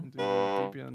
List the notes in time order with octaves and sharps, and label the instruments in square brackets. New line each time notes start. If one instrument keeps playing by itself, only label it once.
[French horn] G2 [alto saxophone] B4